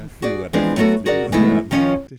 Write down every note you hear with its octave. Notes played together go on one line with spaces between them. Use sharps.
F#4 G#4 D5
E3 F3 G#3 B3 C4 D4
F#3 A3 B3 F4 F#4 A4
F#4 G#4 A#4 D5 F#5
E3 G#3 A3 B3 D#4 E4
D#3 F3 C#4 F4 C#5